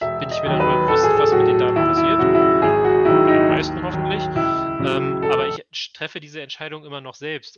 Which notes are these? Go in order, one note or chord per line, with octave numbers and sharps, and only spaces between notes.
E1 E5
D#5
D#2 D#3 F#3
B4
A1 A4
G#4
A4
A2 F#3 F#4
D#2 E4
E4
C#3 F#3 F#4
E4
F#4
G#1 G#4
F#4
G#2 D#3 F#3 E4
D#4
D#2
D#3 F#3
C#2 E4
C#3 F#3
E1 A4